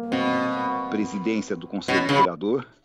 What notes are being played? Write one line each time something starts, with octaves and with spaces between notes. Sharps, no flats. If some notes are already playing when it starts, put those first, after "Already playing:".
Already playing: A#3
B2 C4
B2 C#4
C#3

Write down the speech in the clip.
Sim. presidência do conselho curador.